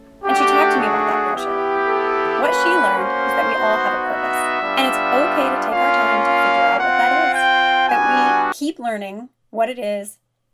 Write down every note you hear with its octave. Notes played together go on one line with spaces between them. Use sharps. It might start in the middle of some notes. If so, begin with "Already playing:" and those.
A3 D4 F#4 G4
G#4
B3 E4 G4
A4
A#3 C#4 F#4 B4
C5
B3 D#4 F#4
E5
G3 B3 D4 F4
A#3 C#4 F4 F5
F5
C4 F4 F#5
G5
G3 B3 D4 F#4 G#5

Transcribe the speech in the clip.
And she talked to me about that pressure. What she learned is that we all have a purpose, and it's okay to take our time to figure out what that is. That we keep learning what it is